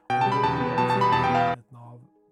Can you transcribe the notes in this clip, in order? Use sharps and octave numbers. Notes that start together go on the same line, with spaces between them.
B2 G5
A5
G3
B5
E2 A5
B3
B2 A5
A5
G3
B5
E2 A5
G5
B3 F5